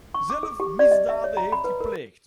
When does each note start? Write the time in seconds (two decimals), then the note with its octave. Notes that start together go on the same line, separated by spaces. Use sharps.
0.14 C#6
0.30 D6
0.43 G#4
0.60 G4
0.79 D5
0.91 D#5
1.09 E5
1.24 C#5
1.37 A#5
1.52 B5
1.64 B4
1.81 A#4